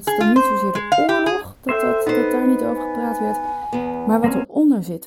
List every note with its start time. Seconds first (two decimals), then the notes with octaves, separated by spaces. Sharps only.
0.07 G#4
0.20 F4
0.36 C5
0.75 G#3
0.92 F5
1.09 G4
1.26 G#4
1.69 A4 C5 E5 G5
2.06 B3 D#4 C5
2.76 G#5
3.73 E2 B3
4.24 A#3 C4 C#4